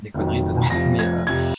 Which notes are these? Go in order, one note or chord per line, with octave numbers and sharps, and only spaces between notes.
F1 F2 D#3 F#3
F1 F2 C3 F3 A#6
G#6
F1 F2 C3 F3 G#6